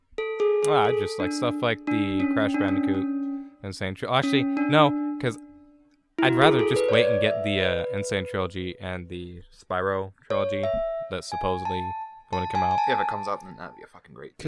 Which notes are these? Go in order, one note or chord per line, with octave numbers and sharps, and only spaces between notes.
A4
G#4
G#4
A4
D4
D4
C#4
D4
C#4
C#4
C#4
D4
E4
F#4
G#4
A4
B4
C#5
D5
E5
B4
C#5
E5
G#5
A5
A5
G#5
G#5
A5